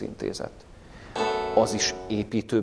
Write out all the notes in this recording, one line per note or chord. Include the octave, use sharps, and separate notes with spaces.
F#2 A3 B3 A4 A5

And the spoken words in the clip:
intézett. Az is építő